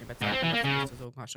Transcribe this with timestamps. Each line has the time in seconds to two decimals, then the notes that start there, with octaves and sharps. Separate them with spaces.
0.22 G#2
0.33 C4
0.43 E3
0.54 A#3
0.65 C#3